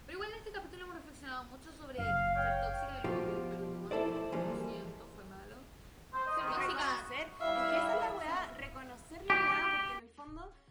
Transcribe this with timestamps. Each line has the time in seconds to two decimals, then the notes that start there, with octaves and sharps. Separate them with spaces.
1.99 F#1 F5
2.36 C#5 G5
3.04 B2 F3 F4 G4
3.91 E4 A4 C5 D5
4.32 E3 F3 G3 G#3 A#3
6.14 C5
6.27 D#5
6.40 D#3
6.53 F#4
7.40 G3 E4 E5 F5
9.30 G4